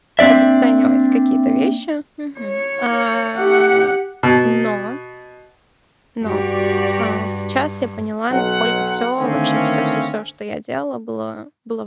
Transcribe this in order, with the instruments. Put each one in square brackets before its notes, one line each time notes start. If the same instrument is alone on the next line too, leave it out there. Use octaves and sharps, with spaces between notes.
[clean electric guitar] A#3 C4 D4 D5 E5
[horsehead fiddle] C#5
G4 F#5
[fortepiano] B2
[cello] G2 [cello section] F#4 G4 D5
[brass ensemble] B1 F#5
D3 D#3 A3 A#3 C4 C#4